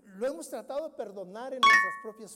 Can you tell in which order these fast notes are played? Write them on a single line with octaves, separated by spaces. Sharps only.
C#6 C#7 A6 A#6